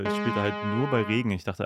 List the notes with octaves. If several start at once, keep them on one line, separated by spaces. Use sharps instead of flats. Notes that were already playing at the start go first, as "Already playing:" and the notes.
G#3